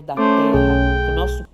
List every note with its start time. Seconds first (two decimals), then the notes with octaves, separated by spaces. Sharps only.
0.17 A3 C#4 C5 D6
0.54 B1 G#4 G5